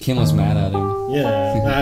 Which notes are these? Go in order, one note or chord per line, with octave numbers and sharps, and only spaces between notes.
D#2
G4
C#4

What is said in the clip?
Kim was mad at him. Yeah, I